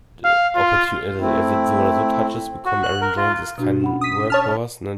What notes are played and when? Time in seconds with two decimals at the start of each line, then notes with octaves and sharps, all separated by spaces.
0.24 F5
0.55 F4
1.20 A3 C4 E4
2.65 F#4
2.83 F#6
3.01 A#4
3.17 F4
3.58 B2 D4 F#4
3.82 C#4 F#5 B5
4.01 D#6 B6
4.30 C#5 A5 F6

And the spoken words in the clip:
äh, Opportun also er wird so oder so Touches bekommen. Aaron Jones ist kein Workhorse, ne?